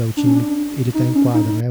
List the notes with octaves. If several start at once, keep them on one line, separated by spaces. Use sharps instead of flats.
D4
C#4
D4
D#4
C#4
D#4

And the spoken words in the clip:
ao time, ele tá em quadra, né?